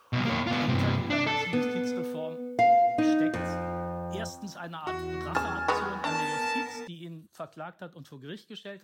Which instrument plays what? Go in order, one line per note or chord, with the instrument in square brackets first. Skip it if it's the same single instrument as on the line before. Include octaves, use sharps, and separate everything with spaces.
[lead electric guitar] C2 B2
A#3 C#5
B3 F4
G2 C3
D4
A4
[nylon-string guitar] B3
F5
D#4
F2
[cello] E2 [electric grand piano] F#4
[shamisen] C#3 A5 [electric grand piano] G#5 F6 A6
[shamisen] G#3 B3 F#4
[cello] B3 A#4 [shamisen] D4 [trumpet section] A5